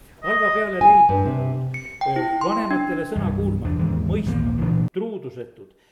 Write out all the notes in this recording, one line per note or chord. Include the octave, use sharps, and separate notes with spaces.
D#5
G#5
G2
C3
C#7
G5
E4
C6
D4
C2 G2
E2 D4
D#2 G#2 E3
A#1 D#2 F3 A#3
A#2 E3 F#3 D4